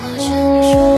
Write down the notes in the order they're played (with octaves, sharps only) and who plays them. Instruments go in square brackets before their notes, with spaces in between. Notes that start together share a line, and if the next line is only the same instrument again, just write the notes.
[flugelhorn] C#4